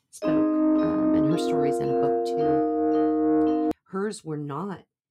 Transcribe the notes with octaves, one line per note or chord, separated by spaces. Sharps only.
C4 D#4 G#4 D#5
C4 D#4 G#4 D#5
C4 F4 A#4 F5
C4 F4 A#4 F5
D#4 A#4 F5
D#4 A#4 F5
C4 D#4 A#4 F5